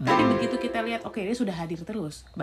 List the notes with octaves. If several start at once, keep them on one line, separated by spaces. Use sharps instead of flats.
C4 E4 F4 G4 A4 C5